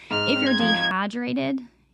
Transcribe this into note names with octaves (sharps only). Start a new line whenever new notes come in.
G#2 F6
C4
G#6
F3